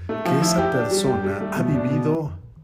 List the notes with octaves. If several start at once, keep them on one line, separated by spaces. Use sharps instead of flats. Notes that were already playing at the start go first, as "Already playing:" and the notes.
A3
F3
E4
G4
D4
G3
G4
G3
A3
B2
D4
B2